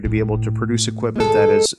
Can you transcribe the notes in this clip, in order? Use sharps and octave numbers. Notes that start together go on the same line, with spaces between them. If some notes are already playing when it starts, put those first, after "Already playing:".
A2
G#3 A4